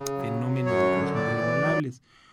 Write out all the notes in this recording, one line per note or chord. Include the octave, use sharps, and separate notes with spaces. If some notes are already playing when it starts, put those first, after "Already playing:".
Already playing: C#3
F#3
F#3
F#2 C#5
D3
A2 D5
E3
F#3